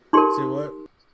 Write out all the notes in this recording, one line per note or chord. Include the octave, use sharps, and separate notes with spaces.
D#4 G4 A#4 C6